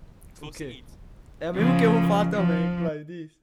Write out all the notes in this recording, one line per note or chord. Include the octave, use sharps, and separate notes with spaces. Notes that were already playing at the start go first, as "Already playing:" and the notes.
C#3 F3
F3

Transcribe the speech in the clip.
Foi O o, seguinte, É o mesmo É, que eu vou quando- falar também, vai, diz.